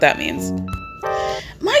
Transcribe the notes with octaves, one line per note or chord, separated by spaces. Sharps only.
A5
F#2
E6
G4 A4 C5 D5 D#5 G5